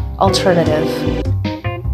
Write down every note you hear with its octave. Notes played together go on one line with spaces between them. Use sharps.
D#3 B3 D4 G4 B4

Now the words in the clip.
alternative.